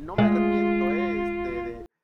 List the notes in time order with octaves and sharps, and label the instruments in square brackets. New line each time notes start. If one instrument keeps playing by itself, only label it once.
[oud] G#3 [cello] F4